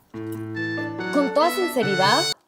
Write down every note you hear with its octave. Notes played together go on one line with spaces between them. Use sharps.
A2
A2
E3 A5
D4
F#3 F#5
A4
B3 E5
D4
D3 F#5
D3